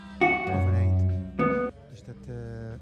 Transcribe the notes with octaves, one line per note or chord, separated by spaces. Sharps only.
F#4
F#2
B3